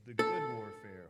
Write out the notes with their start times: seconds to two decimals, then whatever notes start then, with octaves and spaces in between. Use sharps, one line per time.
0.19 A4